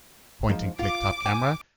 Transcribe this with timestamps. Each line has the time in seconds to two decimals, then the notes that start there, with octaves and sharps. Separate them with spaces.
0.49 G#2 F3
0.79 F4 D6
1.26 G5 G#5